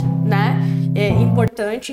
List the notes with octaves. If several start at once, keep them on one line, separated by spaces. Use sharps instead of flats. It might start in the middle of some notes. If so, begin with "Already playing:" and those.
Already playing: C3 E3 G3
A#2 F3 A3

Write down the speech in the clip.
né, é, importante.